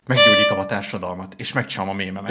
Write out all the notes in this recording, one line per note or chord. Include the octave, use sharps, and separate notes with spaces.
D5